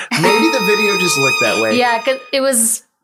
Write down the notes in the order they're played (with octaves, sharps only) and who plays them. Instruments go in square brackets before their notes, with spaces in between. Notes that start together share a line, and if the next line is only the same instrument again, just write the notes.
[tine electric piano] A4 A#5 [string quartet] D#6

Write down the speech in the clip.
Maybe the video just looked that way. Yeah, 'cause it was